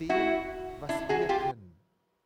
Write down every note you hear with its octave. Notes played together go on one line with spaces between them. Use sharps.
E4 F#4
D4 E4
F#4 G#4
F4 G4